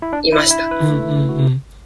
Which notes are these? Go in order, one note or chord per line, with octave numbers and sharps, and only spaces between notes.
E4
D4
E4
E4
B4
A3
F#4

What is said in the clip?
いました。うんうん